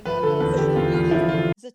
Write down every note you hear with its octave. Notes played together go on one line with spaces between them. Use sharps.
F3 B4
D3 A4
E2 B4
D3 G4
E2 F4
E2 F4
F3 E4
D3 F4